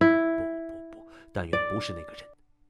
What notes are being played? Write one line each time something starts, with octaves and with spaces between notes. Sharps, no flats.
E4
D5